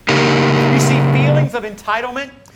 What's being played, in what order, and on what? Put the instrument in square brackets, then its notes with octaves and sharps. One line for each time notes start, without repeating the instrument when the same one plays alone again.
[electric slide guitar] C#3 A#3 D#4 G4 A#4